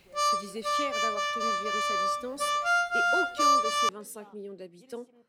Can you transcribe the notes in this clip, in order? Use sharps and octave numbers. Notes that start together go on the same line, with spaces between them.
D5
D5
D5
D5
D5
D5
D5
F5
F5
D5
D5